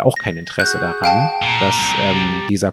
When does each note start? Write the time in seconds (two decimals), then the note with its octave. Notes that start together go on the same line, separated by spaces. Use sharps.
0.16 A#6
0.60 F#4 G#4 F#6 G6
1.04 F5 G5 A5
1.42 A#2 A#5
1.78 C2
2.12 G4 A5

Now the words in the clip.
auch kein Interesse daran, dass ähm, dieser